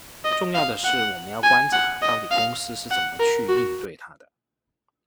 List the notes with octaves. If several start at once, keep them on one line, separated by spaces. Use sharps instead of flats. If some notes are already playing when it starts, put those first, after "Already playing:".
D#5
F5
F#5
G#5
F#5
D#5
F5
F#5
A#4
F#4